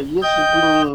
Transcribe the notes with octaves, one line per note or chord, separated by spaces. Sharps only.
D#5 G5 G6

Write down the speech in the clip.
если бы не